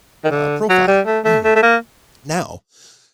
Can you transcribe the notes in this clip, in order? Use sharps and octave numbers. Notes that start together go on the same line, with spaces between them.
D#3
D3
F#3
G3
A3
A3
A3
A3
A#3